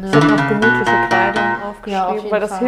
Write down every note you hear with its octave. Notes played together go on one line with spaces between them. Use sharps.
D3
E3
D3
C#3
B2
A#2
A#2
A#2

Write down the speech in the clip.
Ne? Ich habe noch gemütliche Kleidung aufgeschrieben, Ja, weil das Fall.